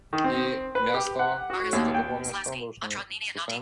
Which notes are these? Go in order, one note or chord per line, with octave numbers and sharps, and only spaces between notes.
D#3
C4
B4
G4
F#5
F#4
D#2
G5